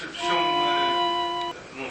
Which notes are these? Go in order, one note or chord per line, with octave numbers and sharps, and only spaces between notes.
F4 B5